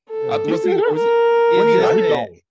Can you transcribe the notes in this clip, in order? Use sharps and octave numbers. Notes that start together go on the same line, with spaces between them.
A4
A#4
A4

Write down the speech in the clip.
there. Uh, I, Yeah. was still he, there? he, when he- just that, gone.